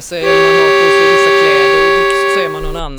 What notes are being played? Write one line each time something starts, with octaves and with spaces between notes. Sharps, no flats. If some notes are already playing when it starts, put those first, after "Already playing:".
G4 C#5